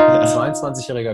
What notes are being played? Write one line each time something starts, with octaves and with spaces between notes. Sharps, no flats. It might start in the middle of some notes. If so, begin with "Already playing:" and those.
Already playing: D#4 F4